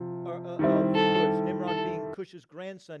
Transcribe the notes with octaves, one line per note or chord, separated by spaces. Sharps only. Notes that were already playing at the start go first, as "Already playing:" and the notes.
Already playing: C3 F3
D#3 G3 C4 E4
A4
A4